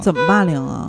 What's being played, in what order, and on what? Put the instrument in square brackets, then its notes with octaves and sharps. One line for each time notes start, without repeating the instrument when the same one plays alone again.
[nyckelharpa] B4